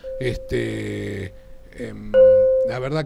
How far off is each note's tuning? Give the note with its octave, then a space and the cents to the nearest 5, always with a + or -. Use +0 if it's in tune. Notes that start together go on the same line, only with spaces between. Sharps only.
C5 +10
C5 +0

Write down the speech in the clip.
Este, em, la verdad